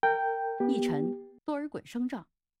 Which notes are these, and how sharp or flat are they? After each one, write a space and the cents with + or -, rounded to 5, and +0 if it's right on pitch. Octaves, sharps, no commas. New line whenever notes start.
A#4 -30 G5 +0
B3 -25 G4 +10